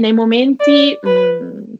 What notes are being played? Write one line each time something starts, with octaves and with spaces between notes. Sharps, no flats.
D5
B4